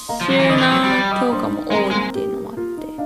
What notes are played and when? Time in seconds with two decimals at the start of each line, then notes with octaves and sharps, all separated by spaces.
0.21 F3
0.30 F#3
0.40 E3
0.50 D3
0.58 E3
0.72 F#3
0.84 G3
1.71 G#3
1.91 G#3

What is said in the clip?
修な教科も多いっていうのもあっ